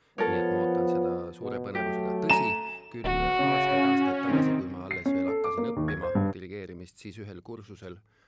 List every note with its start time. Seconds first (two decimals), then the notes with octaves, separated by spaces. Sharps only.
0.18 F3 B3 A4 A#4 C#5
1.41 B2
1.75 F#3 A3 G4
2.30 G#5 A#5 E7
3.04 D1 F#4
3.39 C#3 C#4
4.25 C3 D#3 C4
4.91 C7
5.06 C#4
5.28 A4
5.44 D6
5.58 A#3
5.76 D#2
5.88 G#6
6.03 C5
6.15 G2